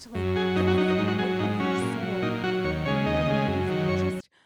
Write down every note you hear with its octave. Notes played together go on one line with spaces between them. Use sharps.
F#2
F#3 G#4
F#2 D#4
F#4
F#3 D#4
D#4
G#2 D#4
F#4
F#3 G#4
G#2 D#4
F#3 C#4
A#2
F#3
A#2 D#4
F#3 F#4
D#2 C#5
C#3 G#3 C#5
D#2 D#5
C#3 G#3
F#2
D#3 F#3
F#2 C#5